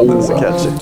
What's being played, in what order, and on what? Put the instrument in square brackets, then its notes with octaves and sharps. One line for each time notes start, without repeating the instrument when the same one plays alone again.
[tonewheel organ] C#3
[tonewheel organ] C3 [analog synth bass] F3
[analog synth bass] E3
[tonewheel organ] C#3
[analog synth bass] F3
[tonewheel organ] D3